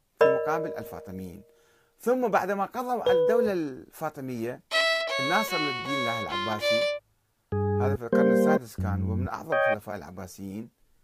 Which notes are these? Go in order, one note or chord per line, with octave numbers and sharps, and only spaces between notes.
A#4 D5 D#5 B5
B4
E5
C#5
F#4
C#5
F4
D5
G2 G#4
G3 A#3 C5
F#2
C#5 D#5 G5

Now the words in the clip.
في مقابل الفاطميين. ثم بعدما قضوا على الدولة الفاطمية الناصر للدين الله العباسي هذا في القرن السادس كان ومن أعظم خلفاء العباسيين